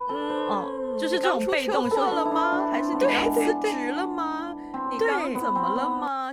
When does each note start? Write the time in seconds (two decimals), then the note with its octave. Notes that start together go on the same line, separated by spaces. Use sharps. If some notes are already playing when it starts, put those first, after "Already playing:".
Already playing: B4
0.09 A4
0.30 C5
1.71 B4
1.91 A4
2.12 D4
2.25 E4
2.31 D4
2.52 D4
2.72 C4
2.92 B3
3.07 G#3
3.23 D4
3.38 D4
4.74 C4
5.35 B3
5.55 C4
5.75 B3